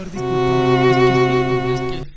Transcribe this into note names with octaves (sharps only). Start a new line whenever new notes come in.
C3 F#4